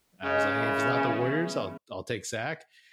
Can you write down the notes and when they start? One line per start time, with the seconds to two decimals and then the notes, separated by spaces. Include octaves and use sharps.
0.24 C#3 G#3
0.54 E3
0.82 B3